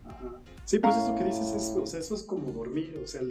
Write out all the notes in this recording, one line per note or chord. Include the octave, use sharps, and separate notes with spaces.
A2 C#4 F5 A#5